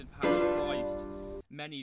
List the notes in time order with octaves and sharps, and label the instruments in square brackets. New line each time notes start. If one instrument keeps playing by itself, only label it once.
[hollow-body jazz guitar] G3 D4 F4 B4